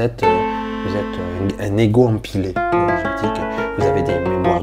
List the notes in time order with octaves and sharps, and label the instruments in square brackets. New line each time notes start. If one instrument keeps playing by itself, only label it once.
[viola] A3 C4 [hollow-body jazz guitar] A4
[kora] F4
F3
E4
C#4
A3
B4
A#4
C#3
C5
F#3
F3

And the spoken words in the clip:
êtes, euh, vous êtes un, un ego empilé. Euh, Je dis que vous avez des mémoires